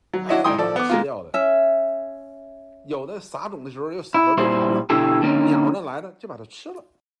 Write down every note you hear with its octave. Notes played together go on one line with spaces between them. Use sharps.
F#3
D4 E4 F#4 C#5 D#5 E5
G#2 D#4 E4 G5 C6 D#6
F3 A4 D5
B3 D6
G#3 A#3 F4
C#4 E5
E4
A#2 G3 E4 C5
B2 D3 E4 G4 A4
D3 A#3 C#4 D#4